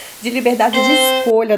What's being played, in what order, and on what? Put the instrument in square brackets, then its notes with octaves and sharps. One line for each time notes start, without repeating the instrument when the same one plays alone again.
[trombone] C4 [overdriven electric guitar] C5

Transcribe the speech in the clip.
de liberdade de escolha